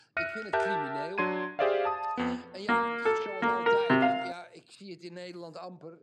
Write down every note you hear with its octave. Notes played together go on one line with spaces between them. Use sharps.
E5 F6 F#6 A#6 C#7 D#7
G4 A#4 E5 A5 F#6 G6
F#3 D4 C6 G#6 D#7
G4 G#4 C5 D5 E5 F5
A5 D#6
F2 B3
A#3
A4
A#3
A#4
C3
F5